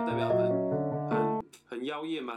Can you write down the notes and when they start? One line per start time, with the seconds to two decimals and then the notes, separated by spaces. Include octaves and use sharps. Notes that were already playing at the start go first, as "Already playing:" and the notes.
Already playing: A#3 E5
0.10 A#2
0.21 E5
0.30 F#3 D#5
0.51 C#4
0.71 D3
0.92 D3
1.11 A3